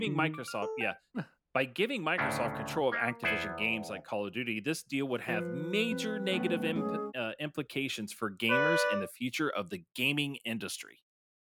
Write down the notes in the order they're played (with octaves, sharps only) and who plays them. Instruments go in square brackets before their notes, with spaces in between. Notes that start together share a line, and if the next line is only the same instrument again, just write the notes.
[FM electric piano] D3
D#3
D6
F6
A4
G5
[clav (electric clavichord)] D2 A2 C#3 A3 C#4 D4
A#3
E2 B3 E4 C5 F#5 G#5
[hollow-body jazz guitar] F3 [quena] B4
[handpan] C4
[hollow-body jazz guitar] F#2 A2 B3
[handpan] G#3 C#4 [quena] G#4
[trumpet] B4 [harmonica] D5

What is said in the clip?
giving Microsoft, yeah, by giving Microsoft control of Activision games like Call of Duty, this deal would have major negative imp- uh, implications for gamers in the future of the gaming industry.